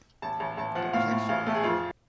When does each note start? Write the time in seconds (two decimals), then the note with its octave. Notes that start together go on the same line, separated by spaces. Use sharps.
0.22 A1 A5
0.40 A1
0.57 A1 A5
0.75 F3 F#5
0.93 A2 F5
1.11 A2
1.29 A1 F5
1.47 A3 A4
1.55 G#4
1.63 F2 F4